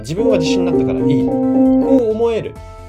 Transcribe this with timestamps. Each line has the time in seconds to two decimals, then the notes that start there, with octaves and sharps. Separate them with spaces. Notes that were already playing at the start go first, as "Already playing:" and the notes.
0.18 C4 A#4
0.25 C5
0.32 A#4
0.45 C4 A#4
0.72 C3 G4
1.00 C3 A#4
1.28 C4
1.54 C4
1.82 C4 A#4